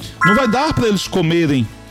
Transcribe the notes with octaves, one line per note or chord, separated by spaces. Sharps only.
C6 E6 F6 G#6 B6